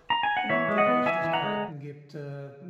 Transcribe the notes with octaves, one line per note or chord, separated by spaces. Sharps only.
A#5
G#5
F#5
E3 C#5 E5
G#3
D#5 F#5
B3
E3 E5 G#5
E3
F#5 A#5
G#3